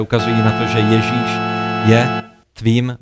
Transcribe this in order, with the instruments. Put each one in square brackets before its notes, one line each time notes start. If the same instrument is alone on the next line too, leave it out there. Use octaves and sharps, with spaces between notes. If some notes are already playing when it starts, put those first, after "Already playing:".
[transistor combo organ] A2 F3 E5 F#5 G#5 E6